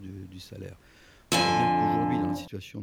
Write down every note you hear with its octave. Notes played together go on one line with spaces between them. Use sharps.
F2 D3 G#5